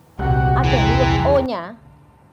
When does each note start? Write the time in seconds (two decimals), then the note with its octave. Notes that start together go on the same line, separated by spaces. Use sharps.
0.19 D#1 C2 F#4 G4 F#5
0.64 E2 E3 C4 G#4 A#5